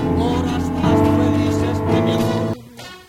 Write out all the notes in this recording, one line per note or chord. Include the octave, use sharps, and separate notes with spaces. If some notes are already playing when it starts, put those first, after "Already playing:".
Already playing: F1 E2 D3 F3
G1 G2 D3 A3 E4
A2 E3 A#3 F4